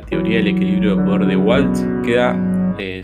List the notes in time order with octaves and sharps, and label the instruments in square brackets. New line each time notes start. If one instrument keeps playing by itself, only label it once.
[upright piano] E3 [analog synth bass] F#3
[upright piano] D3
C#3
B2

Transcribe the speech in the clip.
teoría del equilibrio de poder de Waltz queda eh,